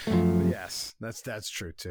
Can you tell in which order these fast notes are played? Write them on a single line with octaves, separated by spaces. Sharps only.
A3 F#2 F3